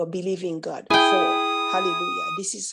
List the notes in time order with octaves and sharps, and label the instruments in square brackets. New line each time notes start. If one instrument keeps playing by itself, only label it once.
[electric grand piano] E4 G#4 B5 [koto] G5 G#5 [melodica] D#6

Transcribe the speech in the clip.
are believing God for. Hallelujah. This is